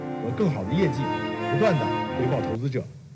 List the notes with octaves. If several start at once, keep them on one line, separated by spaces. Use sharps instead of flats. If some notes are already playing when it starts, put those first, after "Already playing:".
Already playing: D3 F3 C4
G2 D#3
F2 D3 F3 D4
A2 F3 D#4
A2 F3 F4
A2 F3 D#4
F2 D3 F3 C4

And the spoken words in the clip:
和更好的业绩，不断的回报投资者。